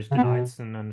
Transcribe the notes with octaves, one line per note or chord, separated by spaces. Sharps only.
C#3
B3
B2